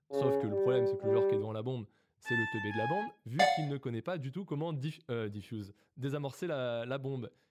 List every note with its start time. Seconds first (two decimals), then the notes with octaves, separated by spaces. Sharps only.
0.11 C#3
0.46 G3
1.00 G3
2.25 A5
2.69 G#5
3.39 D5 F5 F#5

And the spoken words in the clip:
Sauf que le problème, c'est que le joueur qui est devant la bombe, c'est le teubé de la bande, vu qu'il ne connaît pas du tout comment diff- euh, diffuse, désamorcer la, la bombe.